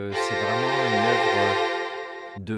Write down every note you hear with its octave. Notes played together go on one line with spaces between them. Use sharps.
F4 G4 A4 C5 F5 A#6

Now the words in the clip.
c'est vraiment une œuvre de